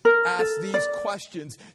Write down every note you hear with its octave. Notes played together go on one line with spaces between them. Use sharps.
A#4
A4
D5